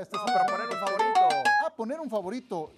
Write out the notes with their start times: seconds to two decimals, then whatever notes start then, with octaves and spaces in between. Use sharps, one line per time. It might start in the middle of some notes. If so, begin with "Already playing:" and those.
0.14 D#6
0.27 F#5
0.48 D5
0.71 E5
0.86 D5
0.99 A4
1.15 F#4
1.30 G5
1.45 G#5